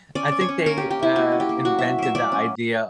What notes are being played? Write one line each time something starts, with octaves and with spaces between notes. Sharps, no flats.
C#4 D5
C#4
C#5
C#4
A#3 A#4
C#4 G4
G4
C#4 E4
A#3 F#4
C#4
G4
A#3
F#3 F#4
F#3 E5
A#3 E5
F#3 D5
C#4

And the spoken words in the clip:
I think they uh, invented the idea